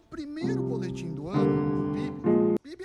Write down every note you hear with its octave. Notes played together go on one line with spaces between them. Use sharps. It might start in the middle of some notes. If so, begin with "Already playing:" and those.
C2 C3 F3
F1 D#2 D3 G3 A#3
A#2 F3 G#3